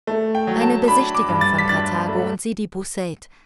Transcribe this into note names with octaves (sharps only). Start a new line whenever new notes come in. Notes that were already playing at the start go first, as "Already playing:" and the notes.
A3
G5
F#3
A5
D4 B5
D6
G2
A6
B6
D4 A6
A3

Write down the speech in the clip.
Eine Besichtigung von Karthago und Sidi Bouzid.